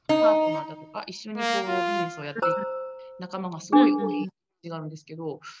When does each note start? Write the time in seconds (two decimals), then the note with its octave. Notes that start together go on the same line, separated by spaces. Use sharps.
0.09 D#4
1.38 A#3
1.68 F4
2.42 C5 A#5 E6
3.72 D4 G#4